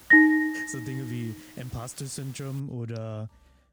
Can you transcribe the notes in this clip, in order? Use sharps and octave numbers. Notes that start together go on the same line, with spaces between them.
D#4 A#6